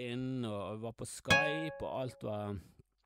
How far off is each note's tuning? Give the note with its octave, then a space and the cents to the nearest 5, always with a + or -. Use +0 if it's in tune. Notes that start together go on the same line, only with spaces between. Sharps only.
C#5 +0 G#5 +0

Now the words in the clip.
inn og var på Skype, og alt var